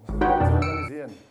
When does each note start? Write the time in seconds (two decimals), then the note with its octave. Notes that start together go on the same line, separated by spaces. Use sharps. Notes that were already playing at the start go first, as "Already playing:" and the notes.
0.09 G#1
0.21 D#4 F4 F#4 B4 C#5 G5
0.40 F2 B2 D#3 D4
0.62 E6 C#7 D7